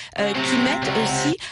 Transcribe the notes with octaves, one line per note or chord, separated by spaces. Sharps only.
G#2 C#3 G#3
A2 C3 F#3 C4
C#2 C3 F#3 G3
C3